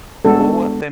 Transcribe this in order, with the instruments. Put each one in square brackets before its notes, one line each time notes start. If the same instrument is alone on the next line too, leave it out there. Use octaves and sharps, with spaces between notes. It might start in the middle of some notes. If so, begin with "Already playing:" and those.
[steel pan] G#3 B3 D4 F#4 A4